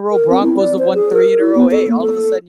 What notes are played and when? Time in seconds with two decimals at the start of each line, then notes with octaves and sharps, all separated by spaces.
0.12 A#4
0.30 C4
0.43 E4
0.57 D5
0.79 C5
0.94 G#4
1.13 A#4
1.40 E4
1.55 B3
1.71 A4
1.88 A#3
2.02 A4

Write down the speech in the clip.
row, Broncos have won three in a row. Hey, all of a sudden